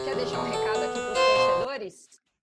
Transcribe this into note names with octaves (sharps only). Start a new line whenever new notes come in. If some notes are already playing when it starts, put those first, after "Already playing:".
Already playing: C3
E2
B2
A4
B3
B3
F4 C5
B2